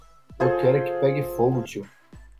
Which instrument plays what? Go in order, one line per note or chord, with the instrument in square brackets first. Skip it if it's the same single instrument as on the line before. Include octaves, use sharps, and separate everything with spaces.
[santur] F4 G#4 A4 C5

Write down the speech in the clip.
eu quero é que pegue fogo, tio.